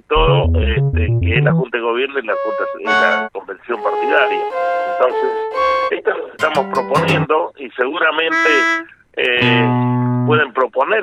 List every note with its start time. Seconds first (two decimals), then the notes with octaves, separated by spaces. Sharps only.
0.15 D#1
0.28 C#3
0.44 E2
0.62 C#2
0.76 C#3
0.93 E2
1.08 A#2
1.21 F2
1.36 D3
1.49 E3
2.31 C#5
2.85 A3 C#5 F#5
3.79 G#4
4.53 C5 F5
5.11 A4
5.53 C5 C#6
6.39 F5 F#5 C6
6.55 G3
6.75 B4
6.94 F#2 E3 F3 A#4 B5
7.08 F#2 D#3 A3 D#5 E5
8.31 E4
9.42 B2